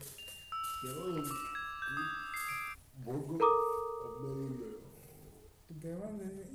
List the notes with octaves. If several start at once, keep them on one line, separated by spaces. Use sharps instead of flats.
F7
E6
D6
G#6
G6
D#6
C7
D7
A4 A#4 A#5 D6 D#6